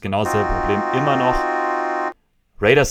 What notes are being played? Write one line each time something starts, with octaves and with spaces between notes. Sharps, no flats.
C4 D#4 F4 F#4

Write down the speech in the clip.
genau dasselbe Problem. Immer noch. Raiders